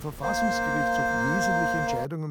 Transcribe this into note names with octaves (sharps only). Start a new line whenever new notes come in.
A#3 C5